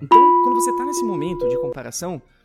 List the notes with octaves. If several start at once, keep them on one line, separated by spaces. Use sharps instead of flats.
F4 B5
F4
F4
B4